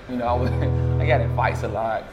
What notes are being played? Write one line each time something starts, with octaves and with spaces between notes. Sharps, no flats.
E2 B2